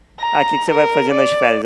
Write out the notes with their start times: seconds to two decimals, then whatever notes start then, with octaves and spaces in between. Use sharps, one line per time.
0.20 A#5
0.71 A#4
1.12 D5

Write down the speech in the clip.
Ah, o que, que você vai fazer nas férias?